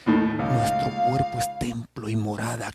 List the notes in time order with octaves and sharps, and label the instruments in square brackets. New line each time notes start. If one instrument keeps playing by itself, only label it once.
[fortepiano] D#2 A2 D#3
[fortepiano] C#2 [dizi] F5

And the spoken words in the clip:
Nuestro cuerpo es templo y morada.